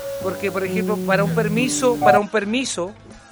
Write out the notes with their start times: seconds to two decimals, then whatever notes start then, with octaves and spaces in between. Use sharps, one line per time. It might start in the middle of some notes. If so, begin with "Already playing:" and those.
Already playing: C#5
0.21 G2
0.66 F#3
1.11 E2
1.56 D3 G3
2.01 A#2 D5 F#5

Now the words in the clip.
porque por ejemplo para un permiso, para un permiso